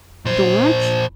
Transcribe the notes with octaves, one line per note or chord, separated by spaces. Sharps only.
A#2 C5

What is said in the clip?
Donc,